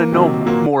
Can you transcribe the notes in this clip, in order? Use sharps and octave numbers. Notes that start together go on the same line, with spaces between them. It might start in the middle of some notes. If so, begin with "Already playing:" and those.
Already playing: A#3
C3 D#3 F#3
A#2 F#3 A#3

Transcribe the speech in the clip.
to know more